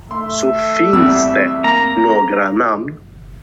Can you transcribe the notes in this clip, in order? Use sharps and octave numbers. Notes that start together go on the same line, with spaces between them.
A3 E5 C6
E2 G3 C4 E6
A#3 A#5